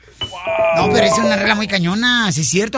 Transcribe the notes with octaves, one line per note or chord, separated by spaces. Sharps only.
F#7
E5
E5
F#1
E5
C6
D5
G#6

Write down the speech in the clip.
No, pero es una regla muy cañona, sí es cierto.